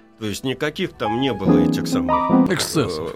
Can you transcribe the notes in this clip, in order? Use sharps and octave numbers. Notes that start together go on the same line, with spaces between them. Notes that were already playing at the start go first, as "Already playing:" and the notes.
G#5
E3 F#3 A#3 C4 D4 G#4
E3
C4
D#5 A#5 B5 D6
F3 G#3 B3 C4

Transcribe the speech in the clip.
То есть никаких там не было этих самых Эксцессов.